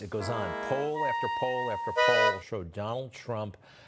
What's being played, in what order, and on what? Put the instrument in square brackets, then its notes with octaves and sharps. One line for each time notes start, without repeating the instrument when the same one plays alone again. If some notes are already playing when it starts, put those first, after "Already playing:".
[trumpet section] G#3 A#3 E4
A#5
[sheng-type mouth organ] B4 D#5 B5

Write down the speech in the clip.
It goes on. Poll after poll after poll show Donald Trump.